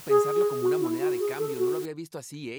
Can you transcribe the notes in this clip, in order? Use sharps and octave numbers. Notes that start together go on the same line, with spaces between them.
G#4
G#4
F#4
E4
F#4
G#4
A4
F#4